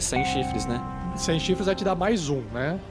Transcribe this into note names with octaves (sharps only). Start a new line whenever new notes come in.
C2 C4 F#5